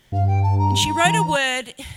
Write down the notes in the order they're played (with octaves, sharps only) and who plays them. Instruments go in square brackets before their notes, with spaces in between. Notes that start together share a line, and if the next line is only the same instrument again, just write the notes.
[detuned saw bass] G2 [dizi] F5
[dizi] G5
A5
A#5
[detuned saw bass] E3